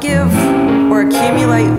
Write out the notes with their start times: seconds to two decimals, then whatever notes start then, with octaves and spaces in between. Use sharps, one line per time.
0.08 F2 E3
0.31 A3 C4 C#4 E4 G4
0.68 C#4 G#4 A#4
1.14 A#4 C5 F5 G#5
1.32 A#2 D#4 F4 D5